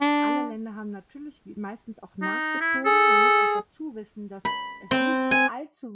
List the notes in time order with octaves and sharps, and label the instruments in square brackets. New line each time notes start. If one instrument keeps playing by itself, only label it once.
[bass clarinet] D4
[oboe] D#4
E4
[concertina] G#4 [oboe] A4
[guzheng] B5
C4
G#5